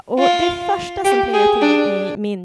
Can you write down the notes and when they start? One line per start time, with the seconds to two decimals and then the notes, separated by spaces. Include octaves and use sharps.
0.19 F4
1.04 G4
1.33 G#4
1.62 D4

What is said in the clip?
och det första som plingade till i min